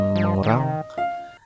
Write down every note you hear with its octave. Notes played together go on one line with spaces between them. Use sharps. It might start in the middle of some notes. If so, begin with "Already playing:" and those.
Already playing: D#5
F3
D#3
F5